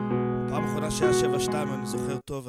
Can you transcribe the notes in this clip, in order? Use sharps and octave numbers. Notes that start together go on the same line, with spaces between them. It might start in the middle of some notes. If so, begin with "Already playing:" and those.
Already playing: B2 G#3
B2
G#3
B2 F#4
G#3
B2